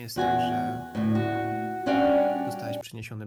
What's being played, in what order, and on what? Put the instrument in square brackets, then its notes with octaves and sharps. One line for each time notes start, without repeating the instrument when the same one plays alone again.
[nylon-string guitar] E2 F#4 G#5
D2 A2
F#4
G3 C#4 D4 F#4 D5 F5